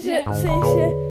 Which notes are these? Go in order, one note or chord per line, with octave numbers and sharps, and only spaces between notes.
E2 G#2 D3
E1 D5 B5
A#2 G#4 B4 C#5